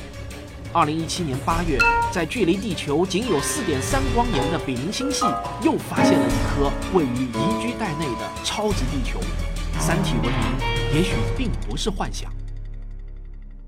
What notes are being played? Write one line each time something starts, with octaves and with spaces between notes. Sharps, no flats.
A#4 F6 E7
G4 C6
F#2
A#1 F2 F#3
C#3 G#4 B4
B4
D5 F5 G5 C6 D#6
B5 C6
F1 C#4 D#5 A5 C#7
A2
D#2
C#2 C4
A#4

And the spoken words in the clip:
二零一七年八月，在距离地球仅有四点三光年的比邻星系又发现了一颗位于宜居带内的超级地球。三体文明也许并不是幻想。